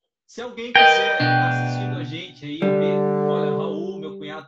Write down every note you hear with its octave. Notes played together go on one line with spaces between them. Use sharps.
A#4 B4 D#5 G5
B2 B3 D4
D3 G3